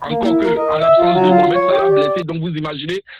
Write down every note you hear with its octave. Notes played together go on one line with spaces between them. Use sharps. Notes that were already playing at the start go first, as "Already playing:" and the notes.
A#3
E4
A#4
D#5
E5
F4
F#3
F4
C#5
G4
D5